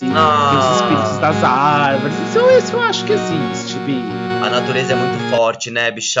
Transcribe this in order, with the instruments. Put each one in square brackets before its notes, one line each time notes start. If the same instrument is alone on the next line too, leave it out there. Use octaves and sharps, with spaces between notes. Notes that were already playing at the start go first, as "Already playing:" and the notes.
Already playing: [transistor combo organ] F#3
G#2 A#3
G#2
F#3
F#3 G#3
G#2
F#3
G#2
F#3 G#3
F#3
F#3
A#2
A#2 G#3
F#3
F#3
A#2
A#2
F#3
F#3 D#4
A#2
C#4
A#2
F#3
F#3
A#2
A#2 F#4
F#3
G#4
F#3
A#2 F#4
A#2
G#4